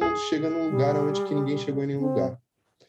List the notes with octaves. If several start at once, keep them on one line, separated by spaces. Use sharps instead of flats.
G#4
G3
C4